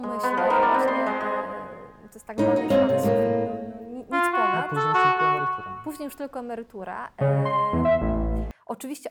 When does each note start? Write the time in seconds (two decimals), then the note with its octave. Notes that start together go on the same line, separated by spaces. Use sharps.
0.03 G#3
0.23 B3
0.37 F3
0.50 D#3
0.62 D5
0.74 C4
0.88 C6
1.06 G#3
1.21 G#4
2.38 A2 D#4 E4
2.56 D#4 F#4
2.70 C4 C#5 D#5 F5
2.89 C3
3.03 A2 A#3
4.13 F4
4.34 F#4
4.77 A4
4.94 F#4
5.19 F#4
7.21 C#3
7.45 C6
7.73 E2
7.85 E5
8.01 A1